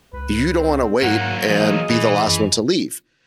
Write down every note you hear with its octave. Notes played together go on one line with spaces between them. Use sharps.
C#2 B4
C4
G#2 F#3 A#3 F#5
E3 G#4 D#5
A#2 E3
F#2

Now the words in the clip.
you don't want to wait and be the last one to leave.